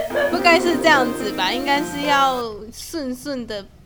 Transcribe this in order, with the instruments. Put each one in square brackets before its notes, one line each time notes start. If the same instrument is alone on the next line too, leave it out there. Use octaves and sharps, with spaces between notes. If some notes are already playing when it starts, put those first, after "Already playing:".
Already playing: [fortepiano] A#3
[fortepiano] F2 [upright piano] F4 A#4
[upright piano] C4 F4
[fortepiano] G4
[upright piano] C4 F4
[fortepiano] D#3
[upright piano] C4 F4
[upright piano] A#3 D#4 [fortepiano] C5
[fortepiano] C4
F4
F3
C5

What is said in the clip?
不该是这样子吧？应该是要顺顺的